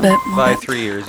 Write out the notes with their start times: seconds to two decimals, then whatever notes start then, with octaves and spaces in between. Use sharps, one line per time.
0.10 C6